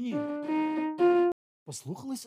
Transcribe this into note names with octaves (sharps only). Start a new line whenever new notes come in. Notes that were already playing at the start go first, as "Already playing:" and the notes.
D4
D#4
F4